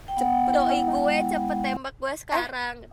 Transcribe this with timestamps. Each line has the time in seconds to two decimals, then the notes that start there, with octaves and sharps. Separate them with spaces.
0.08 G5
0.17 B3 F#5
0.47 E4
0.76 G#3
1.05 G#3
1.36 B3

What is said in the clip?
cepet doi apa? gue cepet tembak gue sekarang.